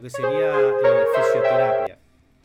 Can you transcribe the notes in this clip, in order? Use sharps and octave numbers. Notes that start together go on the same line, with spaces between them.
C#5
G#4 C5
G#4 C5
A#4 C#5
C5 E5
E5 G5